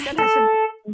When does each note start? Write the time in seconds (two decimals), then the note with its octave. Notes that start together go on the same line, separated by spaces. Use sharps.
0.18 A4